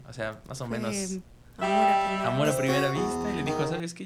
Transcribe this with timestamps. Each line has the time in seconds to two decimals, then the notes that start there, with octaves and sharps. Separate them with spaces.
1.62 G3 G4 D#5 E5
2.45 C5
2.68 F#4
2.96 E2
3.46 D#3